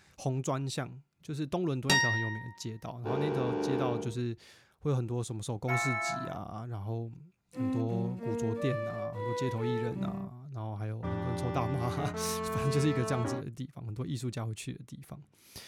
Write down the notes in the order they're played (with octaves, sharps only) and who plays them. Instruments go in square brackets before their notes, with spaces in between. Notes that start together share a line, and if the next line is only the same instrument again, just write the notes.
[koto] A#5
[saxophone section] D2 G2 A#4
[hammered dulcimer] E3 A#3 F4 [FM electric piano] F5 G#5 [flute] E6 [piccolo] C#7
[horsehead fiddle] C4
F#3
A#3
D5
B4
A4
G3
[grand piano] F2 [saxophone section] D4 G4
[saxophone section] D3 G#3
A3
[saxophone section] A#2 D#3 G3 [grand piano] C#4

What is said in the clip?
红砖巷，就是东伦敦一条很有名的街道。然后那条街道就是会有很多什么手工市集啊，然后。很多古着店啊，很多街头艺人啊，然后还有很多人抽大麻，反正就是一个这样子的地方，很多艺术家会去的地方。